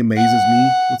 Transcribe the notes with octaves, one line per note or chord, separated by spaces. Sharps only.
F#5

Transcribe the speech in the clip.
amazes me with